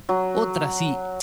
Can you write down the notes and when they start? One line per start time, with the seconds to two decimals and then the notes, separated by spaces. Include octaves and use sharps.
0.09 F#3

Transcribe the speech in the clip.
otras sí.